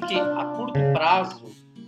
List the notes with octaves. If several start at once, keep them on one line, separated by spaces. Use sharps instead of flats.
F4
D4
C#3